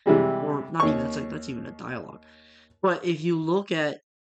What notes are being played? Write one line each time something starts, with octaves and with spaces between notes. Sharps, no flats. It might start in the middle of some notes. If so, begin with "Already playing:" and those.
C3 E3 G3 G#3
D#2 C#4 C#6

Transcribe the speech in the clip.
or not even that's like that's even a dialogue. But if you look at